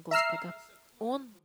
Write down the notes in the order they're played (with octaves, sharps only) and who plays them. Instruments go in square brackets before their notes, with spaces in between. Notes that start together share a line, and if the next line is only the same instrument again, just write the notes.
[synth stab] E5 A#5 E6 F6 C7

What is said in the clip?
Господа. Он—